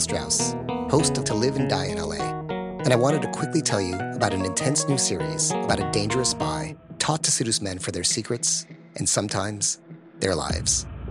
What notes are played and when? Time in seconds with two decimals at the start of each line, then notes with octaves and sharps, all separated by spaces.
0.09 A#3
0.39 B2 A#3
0.69 A#3 B3
0.99 C#3 B3
1.30 G#3 D#4
1.59 C#3
1.89 G#3
2.20 D#3 F#4
2.49 F#3 A#3 A#4
2.79 D#3 B4
2.94 C#5
3.09 F#3 A#3 D#5
3.25 G#5
3.40 B2 F#5
3.69 A#3 G#5
3.93 F5
4.00 B2 F#5
4.21 D#5
4.31 A#3
4.40 C#5
4.60 D#3 D#5
4.80 C#5
4.90 F#3 A#3
5.20 D#3 B4
5.50 F#3 A#3 G#4
5.81 D#3 F#4
6.10 A#3 F4
6.40 D#3 D#4